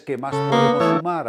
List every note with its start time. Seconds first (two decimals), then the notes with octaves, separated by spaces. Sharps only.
0.32 C#3 A4
0.52 A#3 B3
0.80 E3 A3 E4 C#5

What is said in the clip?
¿qué más podemos sumar